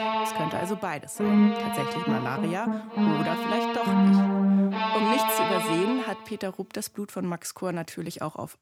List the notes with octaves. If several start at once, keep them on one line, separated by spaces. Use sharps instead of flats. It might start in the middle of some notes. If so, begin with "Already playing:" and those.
Already playing: A3
G#3 A#3
A3
G#3
A3
G#3 A#3
G3
A3